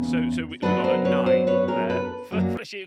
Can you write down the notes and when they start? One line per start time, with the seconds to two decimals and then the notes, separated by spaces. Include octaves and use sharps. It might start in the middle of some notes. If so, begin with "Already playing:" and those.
Already playing: E2 C#3 B3
0.62 F#2 D#3 F#3 B3 D4 A4 B4
0.84 A#4 C5
1.05 B4 C#5
1.26 C5 D5
1.47 B4 C#5
1.68 G#4 A#4
1.89 A4 B4
2.31 F#2 D3 F#3 A#3 D4